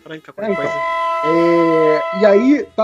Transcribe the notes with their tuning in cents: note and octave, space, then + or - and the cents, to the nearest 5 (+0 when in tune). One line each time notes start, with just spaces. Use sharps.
E5 +5 B5 +45